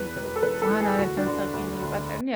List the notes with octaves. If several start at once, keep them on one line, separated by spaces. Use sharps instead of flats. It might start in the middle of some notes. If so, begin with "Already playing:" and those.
Already playing: E2 B4
E1
A4
E2 B4
A4
E3
G#4
D2 F#4
D4
D3
D2
D2